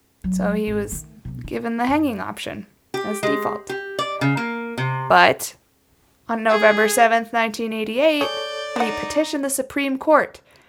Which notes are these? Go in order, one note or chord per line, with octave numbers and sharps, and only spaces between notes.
G#1 F#3
G#1
D#3 A3
B1 C3
D4 D#4
F#2
G4
G#3
G4
D5
C#3
A#3
C3
G#4
G#4 A4 C#5 D5 G6
D3 D#4 F#5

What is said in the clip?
So he was given the hanging option as default. But on November 7th, 1988, he petitioned the Supreme Court